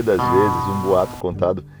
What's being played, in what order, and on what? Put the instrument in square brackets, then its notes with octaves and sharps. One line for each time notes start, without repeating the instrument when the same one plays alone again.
[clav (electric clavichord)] B2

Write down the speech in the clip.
das vezes, um boato contado